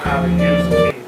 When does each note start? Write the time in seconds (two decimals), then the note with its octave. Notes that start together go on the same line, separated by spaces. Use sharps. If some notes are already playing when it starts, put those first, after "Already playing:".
0.05 D#2 C#3 F3 G#4
0.39 D5
0.71 E1 A#4 D5